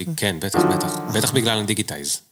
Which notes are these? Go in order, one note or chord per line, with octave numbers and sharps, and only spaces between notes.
D3 D#3 F3 F#3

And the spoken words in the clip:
כן, בטח, בטח. בטח בגלל ה digitize.